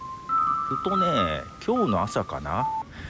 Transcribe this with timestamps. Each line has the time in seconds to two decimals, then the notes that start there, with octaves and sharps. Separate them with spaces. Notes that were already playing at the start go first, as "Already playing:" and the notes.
Already playing: C6
0.29 E6
0.38 D#6
0.47 D6
0.71 D#6
0.88 D#6
0.94 E6
1.18 D#6
1.76 D#6
1.88 D6
2.58 A5